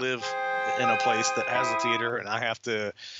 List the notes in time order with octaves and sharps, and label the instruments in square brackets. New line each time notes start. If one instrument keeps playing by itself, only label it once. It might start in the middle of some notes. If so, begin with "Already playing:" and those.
[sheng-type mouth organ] G#4 C5 [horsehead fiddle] G5
[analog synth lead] D#6
[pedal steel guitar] E4